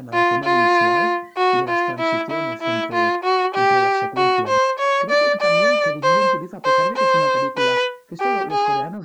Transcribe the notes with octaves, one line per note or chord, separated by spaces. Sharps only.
F4
F4
F#4
F4
E4
E4
E4
F4
F#4
G4
F#4
C5
C#5
D5
D5
C5
C5
C5
B4
G4
G#4